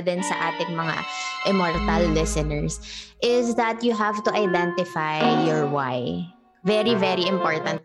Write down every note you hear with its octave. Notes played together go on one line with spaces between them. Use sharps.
D4 A#4 B5
F#5 C6 E6
A1 G#3
F4
A#4 F#5
C6
F#4 C6
F4
A#3 C4 F#4
F#4
C3
A4
A3
C5
F4
C#3
G3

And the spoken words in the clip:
din sa ating mga immortal listeners is that you have to identify your why. Very, very important